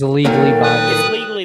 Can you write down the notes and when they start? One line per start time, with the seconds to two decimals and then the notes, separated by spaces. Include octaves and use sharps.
0.25 D#3 F#3 A#3 A4 G5
0.63 B4 D#6 F#6